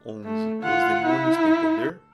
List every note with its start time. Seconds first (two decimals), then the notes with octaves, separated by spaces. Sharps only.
0.24 A3
0.63 F4 F#5
1.06 E4